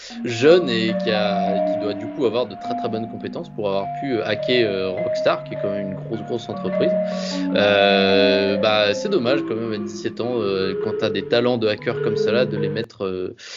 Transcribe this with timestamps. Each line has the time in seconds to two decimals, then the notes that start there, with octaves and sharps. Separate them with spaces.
0.10 A#3
0.30 A3
0.50 F#3
0.69 F#3
0.88 A3 D5
1.09 F#3
1.14 F#5
1.25 F#3 F5
1.36 E5
1.47 D4 D#5
1.66 D4
1.86 D4
2.05 D4
2.25 A3
2.45 A3
2.63 B3 F5
2.83 G3
3.03 B3
3.22 B3
3.41 D3
3.62 D3
3.80 D3 F5
3.99 F#3
4.19 D3
4.29 D#5
4.39 D3 D5
4.53 E5
4.58 A#3 D#5
4.78 F#3 D#5
4.97 D3 D#5
5.17 C4
5.36 D3
5.51 D#5
5.56 C4 D5
5.75 D3
5.94 D3
6.13 A3
6.34 A3
6.53 F#3
6.67 D5
6.72 F#3 D#5
6.92 A3
7.11 F#3
7.31 C#4
7.50 G3
7.62 F#5
7.70 G3
7.75 F5
7.89 G3 E5
8.08 C#4 D#5
8.28 G3 C#5
8.48 E3 C5
8.67 C4
8.87 G3
9.06 E3 G4
9.25 G3 E4
9.45 C4 E4
9.64 G#3 F4
9.83 F3
10.03 F3
10.22 C#4 F4
10.42 D3 G4
10.62 F3 G#4
10.81 D4 A4
11.01 D3
11.20 D4
11.39 B3
11.59 B3
11.78 D3
11.92 G#4
11.97 D3 A4
12.17 G#3
12.37 D3
12.56 D3 A#4